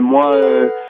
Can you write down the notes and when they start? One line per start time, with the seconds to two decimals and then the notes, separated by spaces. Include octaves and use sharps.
0.23 A4
0.33 B4
0.43 F#5